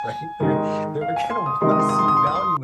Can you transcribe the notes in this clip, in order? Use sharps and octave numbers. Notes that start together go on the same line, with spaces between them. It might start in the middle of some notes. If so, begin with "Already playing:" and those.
Already playing: G#5
G#2 D#3 G#3 D#4
F5
G#5
C6
D#6
C3 D#3 G#3 D#4 C6
D#6
C6
D#6
C6
D#6
C6
D#6
C6